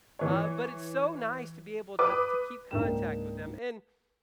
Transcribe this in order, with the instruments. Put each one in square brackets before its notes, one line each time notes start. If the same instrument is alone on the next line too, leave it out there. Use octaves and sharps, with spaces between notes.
[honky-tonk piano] E3 C#5
B4 D6 D#6
[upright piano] C#2 G#2 A#3 D4 G5 E7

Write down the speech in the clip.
Uh, but it's so nice to be able to, to keep contact with them. And